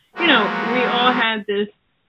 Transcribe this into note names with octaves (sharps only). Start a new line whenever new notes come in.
F3 F#3 G#3 A#3 B3 F#4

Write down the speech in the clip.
you know, we all had this